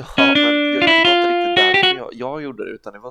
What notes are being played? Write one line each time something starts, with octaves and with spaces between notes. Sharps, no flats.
C#4
D4
F4
E4
F4
F#4
G4
F#4